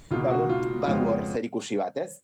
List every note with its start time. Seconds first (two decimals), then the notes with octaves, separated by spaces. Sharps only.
0.11 C#2 B2 A#3 F4
0.30 F#4
0.49 F4
0.86 F2 C#3 G#3 B3 F4